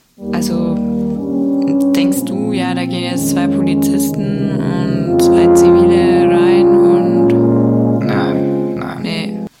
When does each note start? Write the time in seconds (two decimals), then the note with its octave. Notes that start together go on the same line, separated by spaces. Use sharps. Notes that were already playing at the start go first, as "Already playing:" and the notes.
0.19 D#2 D#3 G3 A#3
1.16 G2 G3 C#4
2.13 A#2 F3 C4
3.11 F2 D#3 G#3 C#4
4.08 C#2 C3 D#3
5.05 F2 C#3 G#3 C4 F4
6.02 C#2 C#3 G3 C#4 F4
7.00 A#2 G#3 C#4 F4
7.98 C#3 G#3 C4 F4
8.95 G2 F3 G#3 C4